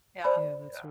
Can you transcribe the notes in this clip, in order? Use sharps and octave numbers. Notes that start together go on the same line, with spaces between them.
C5 D5 B5